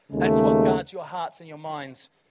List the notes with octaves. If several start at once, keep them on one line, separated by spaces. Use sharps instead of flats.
D#2 C#3 G#3 A3